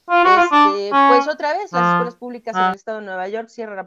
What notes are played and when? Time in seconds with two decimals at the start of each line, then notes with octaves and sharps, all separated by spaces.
0.10 F4
0.25 F#4
0.37 F4
0.52 D4
0.92 C#4
1.73 F3
2.55 F#3